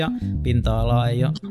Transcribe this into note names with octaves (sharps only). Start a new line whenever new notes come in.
B3
G2
D2
F2
B1
F#1
B2
C#3
D#3